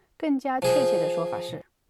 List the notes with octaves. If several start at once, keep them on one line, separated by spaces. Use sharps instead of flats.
F3 G#4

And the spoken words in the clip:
更加确切的说法是，